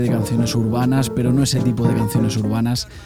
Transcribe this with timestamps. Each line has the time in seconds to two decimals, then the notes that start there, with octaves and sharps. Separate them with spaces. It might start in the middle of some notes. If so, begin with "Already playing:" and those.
0.08 A2 E3 A3 D4 C5
0.22 A#4
0.37 A2 E3 A3 D4 A4
0.53 A4
0.67 A#2 F3 A3
0.86 A4
0.96 A#2 F3 A3 A#4
1.11 A4
1.26 E3 G3 C4
1.55 E3 G3 C4
1.84 E3 G3 C4 A#4
2.00 A#4
2.15 E3 G3 C4
2.44 C4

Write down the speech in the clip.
de canciones urbanas, pero no ese tipo de canciones urbanas